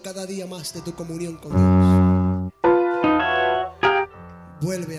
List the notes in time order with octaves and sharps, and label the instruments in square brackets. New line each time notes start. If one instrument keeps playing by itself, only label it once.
[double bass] F#2
[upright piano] F4 B4 A5
[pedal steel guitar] D#4
F#4 C#5 E5
[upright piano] G4 A#5 D7 [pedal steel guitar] G#4 F5 G5